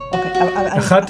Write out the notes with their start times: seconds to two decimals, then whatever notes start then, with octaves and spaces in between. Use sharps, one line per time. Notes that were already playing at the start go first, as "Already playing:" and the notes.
Already playing: C#5
0.13 F#4
0.35 F#4